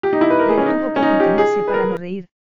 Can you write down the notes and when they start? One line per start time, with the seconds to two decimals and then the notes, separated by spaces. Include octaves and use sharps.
0.03 G4
0.13 D#4
0.21 E4
0.30 B4
0.39 A#4
0.48 G#4
0.58 C#4
0.66 D#4
0.96 C#4
1.02 D#4
1.20 G4
1.38 G#4
1.68 B4
1.74 A#4